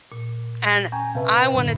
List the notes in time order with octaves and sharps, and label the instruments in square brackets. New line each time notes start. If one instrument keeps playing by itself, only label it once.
[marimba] A#2
[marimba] C#4 [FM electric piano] G5 [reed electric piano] G#5 A#5
[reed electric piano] C3 B4 E5 [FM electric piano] F5 A5
[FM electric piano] F#2 A2 D3 [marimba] B5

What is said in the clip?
And I wanted